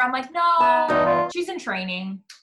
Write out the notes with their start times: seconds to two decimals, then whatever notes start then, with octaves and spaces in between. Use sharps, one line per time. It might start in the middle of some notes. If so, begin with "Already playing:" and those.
0.60 B3 A5
0.88 E2 G2 D#4
1.06 F4